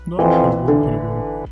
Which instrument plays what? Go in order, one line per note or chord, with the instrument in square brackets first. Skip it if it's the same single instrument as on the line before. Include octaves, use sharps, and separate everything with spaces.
[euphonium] F2 [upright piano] E3
[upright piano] D3